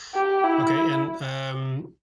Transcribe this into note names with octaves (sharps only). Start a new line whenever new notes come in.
G4
E4